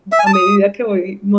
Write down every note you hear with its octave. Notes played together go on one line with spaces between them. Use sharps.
E5
G#5
A5
D#6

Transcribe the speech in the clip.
a medida que voy